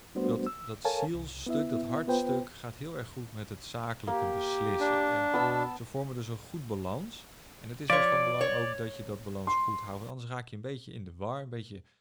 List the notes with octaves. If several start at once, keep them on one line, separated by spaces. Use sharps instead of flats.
G3 A3 B3 D4 F#4 C5
E6
A4 A#4 C#5 F5 G#5 A5
C2
B3 E4 E5
B3 F4 B4 C5 G5
A#3 G4
D4
B2 B3 A5 E6
F3 C#5 D5
C#5
C6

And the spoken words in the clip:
dat, dat zielstuk, dat hartstuk, gaat heel erg goed met het zakelijke beslissen. En ze vormen dus een goed balans. En het is dus van belang ook dat je dat balans goed houdt. Want anders raak je een beetje in de war, een beetje